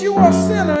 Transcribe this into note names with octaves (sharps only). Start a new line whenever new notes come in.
F#2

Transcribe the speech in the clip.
you are a sinner